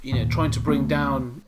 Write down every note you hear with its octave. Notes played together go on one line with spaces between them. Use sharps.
G#1 D#2 A#2
D2 A3 B3